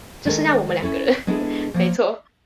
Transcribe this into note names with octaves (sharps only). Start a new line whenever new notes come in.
D#3 G#3 A3 A4 A#4
C#4 E4 A4
G#3 B3 D4 E4 G#4 A4
F3 A#3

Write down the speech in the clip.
就剩下我们两个人，没错，